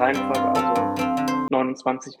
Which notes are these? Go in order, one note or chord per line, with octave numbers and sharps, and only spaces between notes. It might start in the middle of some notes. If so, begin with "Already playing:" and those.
Already playing: G2
G3 C4 F4
G2 F4
F3 C4 F4 A4
G2
F3 C4 F4
D3
C5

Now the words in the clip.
Reihenfolge, also 29